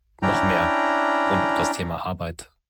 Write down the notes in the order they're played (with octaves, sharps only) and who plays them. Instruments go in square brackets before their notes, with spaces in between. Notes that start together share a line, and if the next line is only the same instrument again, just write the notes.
[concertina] C#4 D4 E4 G5 A#5